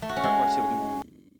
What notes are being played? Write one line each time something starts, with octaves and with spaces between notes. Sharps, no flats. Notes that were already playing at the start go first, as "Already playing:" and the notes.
A3
F#4
C#4
G#3